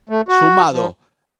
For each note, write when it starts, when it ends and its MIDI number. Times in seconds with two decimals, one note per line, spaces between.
0.09 0.21 57
0.28 0.62 66
0.72 0.87 53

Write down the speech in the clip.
sumado